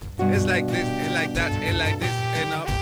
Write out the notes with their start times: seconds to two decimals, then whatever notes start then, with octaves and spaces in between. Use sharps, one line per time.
0.19 G2 B2 F#4